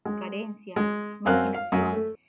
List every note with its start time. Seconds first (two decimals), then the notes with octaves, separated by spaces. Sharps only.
0.05 G#3
0.76 G#3
1.26 F#2 C4 A#4 F5 F#6
1.54 F5
1.72 F#2
1.93 A3